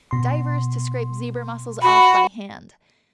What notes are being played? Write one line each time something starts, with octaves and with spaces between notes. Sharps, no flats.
B2 C6
F#4 B5